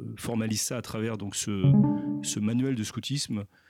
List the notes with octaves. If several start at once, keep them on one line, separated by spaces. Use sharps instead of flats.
C#3
G#3
D4